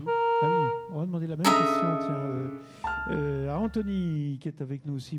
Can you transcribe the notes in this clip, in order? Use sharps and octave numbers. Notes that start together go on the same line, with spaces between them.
A#4
C#3 D4 A4 D#5 E5 A#5
C#2 A5 F6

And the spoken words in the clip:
Mhm. Ah oui, on va demander la même question, tiens, euh, euh, à Anthony, qui est avec nous aussi.